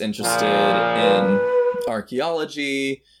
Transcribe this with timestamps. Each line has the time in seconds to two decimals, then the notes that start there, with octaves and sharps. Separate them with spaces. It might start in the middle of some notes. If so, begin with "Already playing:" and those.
0.22 A#2 C#3 F3
0.99 B4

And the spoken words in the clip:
interested in archaeology